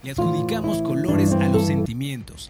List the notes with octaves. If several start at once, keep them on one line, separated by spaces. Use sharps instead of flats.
A2 E3 F4
E4
G2 E3 D4
C4
A4